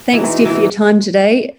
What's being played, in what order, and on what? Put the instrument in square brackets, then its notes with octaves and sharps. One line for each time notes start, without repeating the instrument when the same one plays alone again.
[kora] E3 [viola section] G#3 D#4 F#4
[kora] E3